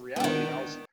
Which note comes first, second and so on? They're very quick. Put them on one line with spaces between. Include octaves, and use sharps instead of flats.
B3 D4 D#3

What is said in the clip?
reality. And I was